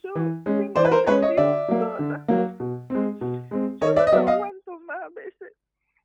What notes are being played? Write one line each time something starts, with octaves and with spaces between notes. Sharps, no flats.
E3
G#3 C#4
E3 C5 D5
B4
A#4 C5
G#3 C#4 B4 C#5
C#5 D#5
D3 D5 E5
F#3 A#3
D3
F#3 A#3
B2
G#3 C4
B2
G#3 C4
D#3 C#5 D#5
D5 E5
D#5
F#3 B3 D5 E5
D#5 F5